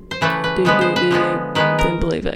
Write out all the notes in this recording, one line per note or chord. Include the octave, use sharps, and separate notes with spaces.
C5
C#3 E3 A3 B4
B4
D3 F3 G#3 B3 B4
C5
B4
D3 F3 G#3 B3
D#3 G#3 B3 B4
A#4